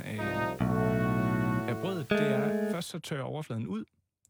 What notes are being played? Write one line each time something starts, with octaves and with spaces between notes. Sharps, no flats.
C2 F3 D#4
B1 A2 A3 F#4
G#3 A3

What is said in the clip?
af, af brødet, det er, først så tørrer overfladen ud,